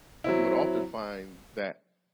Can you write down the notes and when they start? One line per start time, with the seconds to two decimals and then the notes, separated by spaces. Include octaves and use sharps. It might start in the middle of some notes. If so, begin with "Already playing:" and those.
0.24 F#3 C4 E4